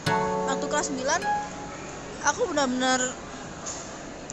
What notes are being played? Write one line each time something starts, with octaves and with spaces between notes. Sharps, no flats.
F#3 A3 F#4
G#5